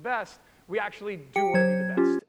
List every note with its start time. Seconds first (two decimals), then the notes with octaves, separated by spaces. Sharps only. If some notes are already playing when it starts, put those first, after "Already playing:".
1.36 G4 G5 C#7
1.54 F#3 C5 G#6
1.97 C#4 F4 G4